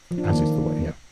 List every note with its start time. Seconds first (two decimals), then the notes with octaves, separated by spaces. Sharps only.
0.11 F3
0.18 D4
0.25 D#3
0.32 A#3
0.40 D#3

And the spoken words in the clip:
as is the way. Yeah.